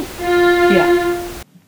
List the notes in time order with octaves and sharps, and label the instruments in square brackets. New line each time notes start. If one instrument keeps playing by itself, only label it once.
[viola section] F4